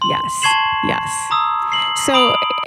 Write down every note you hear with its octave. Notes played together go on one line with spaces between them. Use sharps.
C6
A5 C#6 G#6 C7 E7 F#7
A#5 D#6 E6
C7 F#7
B5 D#6 D7 F#7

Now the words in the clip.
Yes, yes. So,